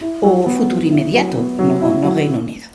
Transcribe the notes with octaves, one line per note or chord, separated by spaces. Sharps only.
E4
F#3
B3
F#3
E4
F#3
B3
F#3
E4
F#3